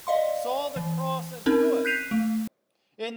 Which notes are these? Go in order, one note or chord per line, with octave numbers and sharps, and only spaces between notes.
D5 D#5 F5 C6
E3
C4 C#4 D#4 A#4
F#6 G6 B6 C7 D#7 F7
A3